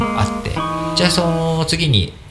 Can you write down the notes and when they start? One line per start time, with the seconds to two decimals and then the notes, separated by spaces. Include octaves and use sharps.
0.01 G#3 A#3
0.56 E3 D#4 C#6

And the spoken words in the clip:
あって。じゃあその次に